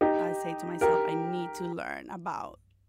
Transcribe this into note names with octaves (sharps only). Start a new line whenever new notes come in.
D#4 G4
G4 A#4